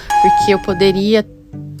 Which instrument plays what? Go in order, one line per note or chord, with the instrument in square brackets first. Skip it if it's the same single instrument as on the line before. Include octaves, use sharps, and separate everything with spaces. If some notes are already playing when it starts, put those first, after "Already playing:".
[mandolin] G#5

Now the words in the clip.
porque eu poderia